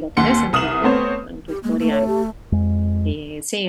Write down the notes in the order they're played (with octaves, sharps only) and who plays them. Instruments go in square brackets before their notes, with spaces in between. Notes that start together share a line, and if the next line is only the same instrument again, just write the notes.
[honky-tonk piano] D#2 F#5 C6 C#7
C2 D#6 F6 E7 F#7
A3 B3 C4 C5 C#5
[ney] G4
[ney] G#3 [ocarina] A#3
[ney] A3
[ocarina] C#5
G4
[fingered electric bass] F2 G#3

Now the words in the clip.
lo tenés en tu, en tu historial. Y sí,